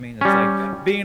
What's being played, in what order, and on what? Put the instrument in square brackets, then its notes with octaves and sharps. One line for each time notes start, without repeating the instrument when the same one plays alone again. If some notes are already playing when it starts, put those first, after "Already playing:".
[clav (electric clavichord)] G3 C#4